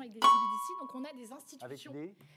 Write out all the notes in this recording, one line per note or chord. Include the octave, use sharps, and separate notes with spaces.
B5 C#6